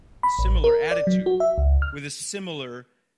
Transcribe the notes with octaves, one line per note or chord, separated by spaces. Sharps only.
B5
A1
A#4
D5
F#3
F#4
E5
C#2
F6